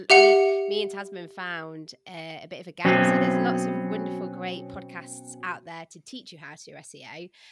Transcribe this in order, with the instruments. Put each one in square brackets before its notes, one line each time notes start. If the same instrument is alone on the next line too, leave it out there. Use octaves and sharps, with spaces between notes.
[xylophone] G4 E5 F#5 C#7
[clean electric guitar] B2 F#3 C4 C#4